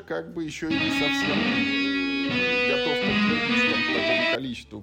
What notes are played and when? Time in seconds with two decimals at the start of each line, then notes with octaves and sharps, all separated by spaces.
0.71 C#4
0.80 D#4
0.89 C#4
1.22 G3
1.29 G#3
1.37 A#3
1.44 B3
1.51 C#4
2.30 B3
3.02 G3
3.09 G#3
3.29 A#3
3.49 B3
3.68 D#4
3.89 G4
3.98 E4
4.08 D#4
4.18 E4